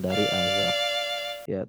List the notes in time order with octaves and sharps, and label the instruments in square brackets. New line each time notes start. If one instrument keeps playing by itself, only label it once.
[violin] D5 F5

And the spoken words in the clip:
dari azab. Ya,